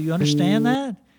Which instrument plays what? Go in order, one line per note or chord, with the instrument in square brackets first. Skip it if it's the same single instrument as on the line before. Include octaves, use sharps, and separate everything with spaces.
[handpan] D3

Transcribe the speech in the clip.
You understand that?